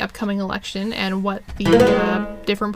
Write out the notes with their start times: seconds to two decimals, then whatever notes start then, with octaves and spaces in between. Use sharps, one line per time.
1.65 E3
1.73 A#3
1.80 B3
1.87 G#3